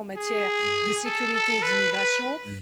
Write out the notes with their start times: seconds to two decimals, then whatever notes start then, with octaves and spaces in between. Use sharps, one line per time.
0.17 G#4
1.05 A4
1.34 A4
1.63 B4
1.92 B4